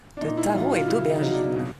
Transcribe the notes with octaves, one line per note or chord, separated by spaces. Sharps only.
D4
A#2 D#4
E4
F#3 F4
F4
C#3 E4
D#4
F#3
D4
B2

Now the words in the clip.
de taro et d'aubergine.